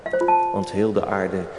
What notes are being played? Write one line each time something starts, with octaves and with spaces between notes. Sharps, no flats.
F5
C5
F4
A5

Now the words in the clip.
Want heel de aarde